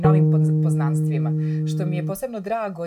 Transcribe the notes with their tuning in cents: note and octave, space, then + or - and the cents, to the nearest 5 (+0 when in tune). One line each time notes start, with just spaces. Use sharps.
D#3 -10